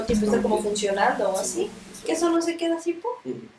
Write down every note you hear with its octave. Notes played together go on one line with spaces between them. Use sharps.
F#3 G#3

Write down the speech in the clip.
el tiempo Es estar como funcionando o así, que eso no se queda así, po.